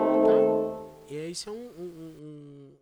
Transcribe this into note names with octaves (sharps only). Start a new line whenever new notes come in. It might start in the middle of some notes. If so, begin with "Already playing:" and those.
Already playing: D#2 D#3 A3 C4
A4